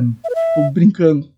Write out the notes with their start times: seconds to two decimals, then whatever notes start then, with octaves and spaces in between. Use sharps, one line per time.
0.24 E5
0.30 B4
0.35 E5